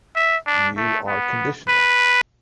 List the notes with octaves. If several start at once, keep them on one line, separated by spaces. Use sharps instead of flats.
E5
D4
A3
B3
B4